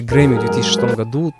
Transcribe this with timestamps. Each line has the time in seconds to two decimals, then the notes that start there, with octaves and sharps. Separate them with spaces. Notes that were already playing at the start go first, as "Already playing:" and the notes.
0.11 A#4
0.16 F#3 G#4
0.37 A#4
0.48 G#2
0.58 G#4
0.78 B4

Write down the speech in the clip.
Грэмми в 2006 году